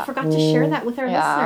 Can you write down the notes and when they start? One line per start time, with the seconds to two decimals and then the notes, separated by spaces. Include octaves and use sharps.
0.23 D#3